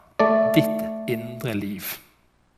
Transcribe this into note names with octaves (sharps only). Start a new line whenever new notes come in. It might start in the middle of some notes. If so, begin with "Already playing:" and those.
A3 D5